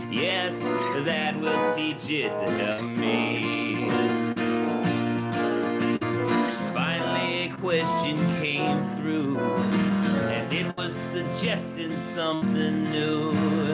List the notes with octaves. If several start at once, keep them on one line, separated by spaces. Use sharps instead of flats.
F#3 B3 E4 B4
F#3 B3 D#4 G#4 B4
G#2 D#3 G#3
A2 F#3 A3 D#4 G#4
B2 F#3 B3 F#4
F#2 E3 A3 D#4 F#4
C#3 G#3 C#4 G#4
E3 B3 E4 B4
C#3 G#3 B3 E4 B4
E3 B3 E4 B4
G#2 F#3 B3 F#4
G#2 F#3 C#4 E4 B4
G#2 F#3 A3 C#4